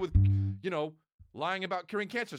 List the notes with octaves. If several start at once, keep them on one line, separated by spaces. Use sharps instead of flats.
G2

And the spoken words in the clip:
with, you know, lying about curing cancer.